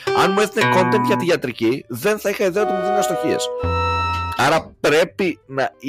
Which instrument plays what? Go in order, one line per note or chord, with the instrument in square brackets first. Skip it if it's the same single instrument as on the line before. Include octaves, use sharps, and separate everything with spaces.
[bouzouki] G4
B2
[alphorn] F#4 [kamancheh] D#5 F#5
[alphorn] B4
[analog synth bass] F2 [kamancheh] A#5 E6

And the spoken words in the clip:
Αν μου έδινε content για τη ιατρική, δεν θα είχα ιδέα ότι μου δίνει αστοχίες. Άρα πρέπει να